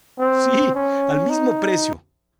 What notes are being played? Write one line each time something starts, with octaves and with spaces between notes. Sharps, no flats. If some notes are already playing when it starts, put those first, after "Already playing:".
C4
C#4
D#4